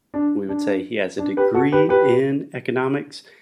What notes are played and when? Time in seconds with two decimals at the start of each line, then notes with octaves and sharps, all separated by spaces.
0.14 D4
0.49 D4
1.19 D4
1.37 G4 B4
1.54 F#4 A4
1.72 G4 B4
1.89 G4 B4